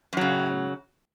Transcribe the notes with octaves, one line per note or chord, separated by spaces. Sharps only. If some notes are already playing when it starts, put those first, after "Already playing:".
F#2 C#3 F#3